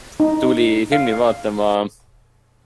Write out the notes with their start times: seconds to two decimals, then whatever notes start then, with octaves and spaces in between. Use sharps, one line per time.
0.20 D#4
0.92 F5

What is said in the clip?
tuli filmi vaatama.